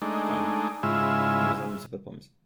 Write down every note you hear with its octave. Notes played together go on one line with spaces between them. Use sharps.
G#3 A3 D4 D#4
G#2 C#3 G#3 E4 F4 E5